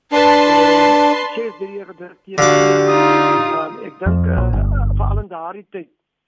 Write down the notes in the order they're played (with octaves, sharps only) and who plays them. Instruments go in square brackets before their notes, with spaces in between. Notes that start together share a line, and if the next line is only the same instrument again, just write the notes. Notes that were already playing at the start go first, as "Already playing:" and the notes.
[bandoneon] D4 [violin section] B4 A5 C6
[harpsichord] D3 D6 [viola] F#4 [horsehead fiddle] G4 [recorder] F5
[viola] D#4 F4 [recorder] D#6
[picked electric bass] F2
A#1
G1